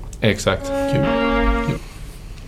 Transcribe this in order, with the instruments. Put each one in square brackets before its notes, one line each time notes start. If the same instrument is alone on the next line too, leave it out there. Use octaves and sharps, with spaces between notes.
[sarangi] C#4
[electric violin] A#3